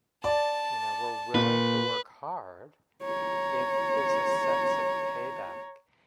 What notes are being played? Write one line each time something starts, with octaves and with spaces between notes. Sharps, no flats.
D5 A5
A#2 B4
C#5 A#5